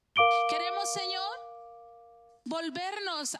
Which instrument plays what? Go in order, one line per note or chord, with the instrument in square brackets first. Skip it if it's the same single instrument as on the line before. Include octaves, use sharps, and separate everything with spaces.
[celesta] A#4 F5 D6 D7 G7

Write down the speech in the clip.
Queremos, Señor, volvernos